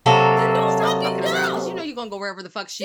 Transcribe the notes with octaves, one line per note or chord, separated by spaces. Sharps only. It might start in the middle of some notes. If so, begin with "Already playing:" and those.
C3 F#3 A#3 A4